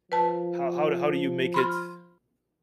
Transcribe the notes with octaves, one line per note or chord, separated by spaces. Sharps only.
F3 B4 A5
B5 C6 F6